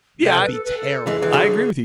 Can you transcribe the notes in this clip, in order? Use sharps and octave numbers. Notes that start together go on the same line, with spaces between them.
A4
B4
A4
B4
A4
E3 G#3 G#4
E3
D3 F#3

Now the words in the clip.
Yeah, That'd I- be terrible. I agree with you.